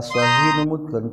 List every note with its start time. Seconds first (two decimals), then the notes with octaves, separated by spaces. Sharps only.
0.10 C6
0.14 D#6
0.18 G6
0.22 A#5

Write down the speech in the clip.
sahih numutkeun